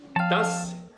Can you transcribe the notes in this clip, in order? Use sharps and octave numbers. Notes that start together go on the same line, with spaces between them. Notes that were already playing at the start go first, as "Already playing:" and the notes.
F3 F5 G5 A5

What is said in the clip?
das,